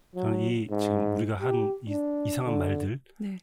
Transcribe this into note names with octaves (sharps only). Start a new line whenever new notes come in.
F#3
G#2
G4
D4
D3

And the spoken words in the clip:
저는 이 지금 우리가 한 이, 이상한 말들 네.